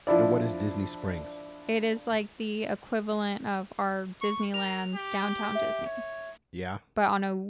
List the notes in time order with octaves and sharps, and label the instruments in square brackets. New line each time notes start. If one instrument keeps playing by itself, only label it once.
[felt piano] F3 D4 E4 D5
[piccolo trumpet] C#6
[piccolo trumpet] A#4 [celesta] F7
[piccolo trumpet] G4
[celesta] E5
[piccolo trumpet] C#5